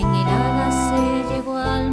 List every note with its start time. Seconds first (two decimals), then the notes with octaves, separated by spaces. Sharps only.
0.03 C3 E4
0.26 C4 F#5
0.98 B4